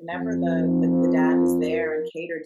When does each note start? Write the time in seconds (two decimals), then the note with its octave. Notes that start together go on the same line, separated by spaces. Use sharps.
0.13 F2
0.51 D#4
0.88 F3
1.58 A#4